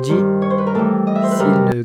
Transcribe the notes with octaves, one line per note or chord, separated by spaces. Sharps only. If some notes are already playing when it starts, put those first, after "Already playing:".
Already playing: G4 C5
G2 D#3 G3
C#5
C5
B4
A#4
A2 E3 G3 A4
D#5
E5
C5
B4
F#2 D#3 G3 A#4